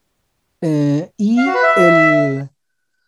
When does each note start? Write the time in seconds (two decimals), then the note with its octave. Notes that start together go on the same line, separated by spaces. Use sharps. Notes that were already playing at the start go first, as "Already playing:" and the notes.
1.37 F5
1.46 F#4
1.54 B4
1.63 E5